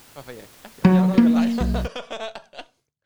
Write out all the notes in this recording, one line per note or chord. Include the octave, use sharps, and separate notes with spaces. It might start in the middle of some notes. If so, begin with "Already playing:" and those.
F#3
A#3
B1